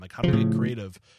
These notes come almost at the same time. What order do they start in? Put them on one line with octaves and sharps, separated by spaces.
F3 C#3 A2